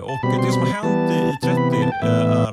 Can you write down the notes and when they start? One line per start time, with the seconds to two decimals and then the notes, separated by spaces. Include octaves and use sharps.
0.09 A5
0.23 B2 G3 C4 B5
0.39 C6
0.52 B5
0.83 E3 G3 B3 A5
1.42 C3 E3 B3 A5
1.57 B5
1.72 B5
1.82 A5
1.92 G5
2.02 A2 E3 B3 E5